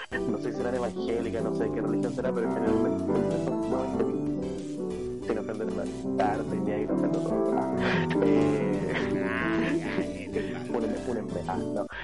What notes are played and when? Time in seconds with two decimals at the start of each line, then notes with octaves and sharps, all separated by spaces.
0.12 F#3 B3 E4 G4
0.33 D3
0.54 G3 C4 G4
0.75 F#3
0.96 A3 C4 F#4
1.17 F#2
1.39 E3 G3 C4
1.59 D2
1.80 D3 G3
2.01 C3
2.23 F#3 B3
2.44 C2
2.65 B2 A3 E4 A4
2.87 F#2
3.07 D3 G3 B3 D4
3.29 E3
3.49 A3 E4 A4
3.71 C2
3.92 B2 A3 C4 G4
4.13 D3
4.34 F#3 C4 G4 B4
4.56 D3
4.76 F#3 B3 F#4 A4
4.98 B2
5.19 G3 D4 G4
5.40 B2
5.61 F#3 A3 C4 F#4
5.82 C2
6.04 C3 G3 C4
6.24 D2
6.46 C3 F#3 C4
6.67 D2
6.88 D3 F#3 C4 E4
7.09 E3
7.30 A3 E4 G4 C5
7.52 C2
7.73 B2 F#3
7.93 E2
8.14 D3 G3 D4
8.36 D2
8.57 D3 F#3 B3
8.78 E2
9.00 B2 G3 D4
9.21 F#2
9.41 E3 A3 E4
9.63 E2
9.84 B2 A3 D4
10.05 F#2
10.26 D3 G3 D4
10.47 B2
10.69 A3 D4
10.89 C2
11.10 B2 A3
11.31 E2
11.53 B2 A3 D4